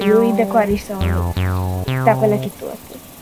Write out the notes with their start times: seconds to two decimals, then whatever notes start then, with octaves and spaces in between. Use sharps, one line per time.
0.01 G3
1.01 F2
1.37 F#2
1.88 C3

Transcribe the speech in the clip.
Ili dekorisao tako neki tortu.